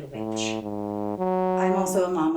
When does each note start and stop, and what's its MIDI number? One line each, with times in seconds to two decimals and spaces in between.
0.15 0.58 45
0.62 1.17 44
1.18 2.07 54